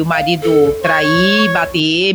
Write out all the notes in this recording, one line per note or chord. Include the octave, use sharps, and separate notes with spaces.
F5
A4
C#5 C#6